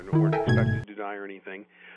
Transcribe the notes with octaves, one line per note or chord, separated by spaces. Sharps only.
D#3 E4
A4 A#4 E5 G5 G#5
G1 G#2 B2 A3 G#6